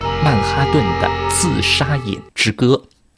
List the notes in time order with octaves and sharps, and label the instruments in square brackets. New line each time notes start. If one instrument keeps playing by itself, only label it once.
[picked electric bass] F1 [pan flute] G4 [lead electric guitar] A4 G#5 [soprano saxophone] A#4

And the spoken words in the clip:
《曼哈顿的自杀饮之歌》，